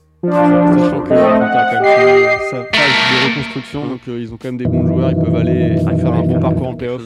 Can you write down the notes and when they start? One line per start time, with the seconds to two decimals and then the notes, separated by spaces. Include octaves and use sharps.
0.23 F3 D4
1.10 A3 C4 D#5
1.40 F#5
1.80 G4 D#5 C7
2.74 A3 A#4
4.65 F#2 B2 D#3 E3